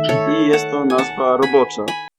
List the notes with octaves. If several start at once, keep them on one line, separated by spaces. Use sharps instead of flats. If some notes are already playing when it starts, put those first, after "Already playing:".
Already playing: D#3 A3 E5
A4 C#5
F#5 A5
G#5
F#5 A5
G#5 B5
G#5 B5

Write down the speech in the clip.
i jest to nazwa robocza.